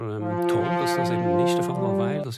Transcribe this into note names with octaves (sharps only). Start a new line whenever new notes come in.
F3
F3
F3
G3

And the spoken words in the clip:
ähm, toll, dass das eben nicht der Fall war, weil das